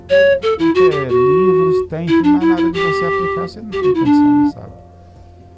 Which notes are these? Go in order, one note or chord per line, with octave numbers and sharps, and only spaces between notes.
C#5
A4
E4
F#4
G4
F#4
E4
D4
E4
E4
G4
G4
F#4
E4
D4